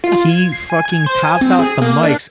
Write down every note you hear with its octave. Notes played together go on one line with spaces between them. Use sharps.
F4
G#6
C7
G#5
G#6
C5
G#5
C4
G#4
A#3
D4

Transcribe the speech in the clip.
he fucking tops out the mics.